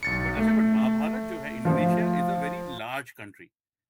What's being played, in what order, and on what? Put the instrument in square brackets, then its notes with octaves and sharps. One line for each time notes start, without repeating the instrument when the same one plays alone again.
[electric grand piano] B1 A6 C#7
A3
[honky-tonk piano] F3